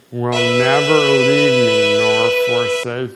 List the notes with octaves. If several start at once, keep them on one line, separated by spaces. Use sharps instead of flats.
B4 E5